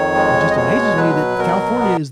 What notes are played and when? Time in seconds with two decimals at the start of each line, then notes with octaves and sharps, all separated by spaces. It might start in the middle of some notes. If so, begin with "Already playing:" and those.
Already playing: F2 D#3 C#5
0.15 G#3
0.51 D#5
0.56 B2 C#5
0.97 F#3 B4
1.38 B2 A#4
1.80 B3